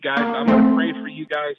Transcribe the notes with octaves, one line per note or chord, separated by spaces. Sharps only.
A#3
A3 C4